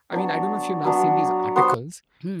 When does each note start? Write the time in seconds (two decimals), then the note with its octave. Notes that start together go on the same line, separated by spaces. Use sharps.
0.12 F#3 B3 D4 F#4
0.84 F#3 B3 D4 F#4
1.56 B3 F#4 C5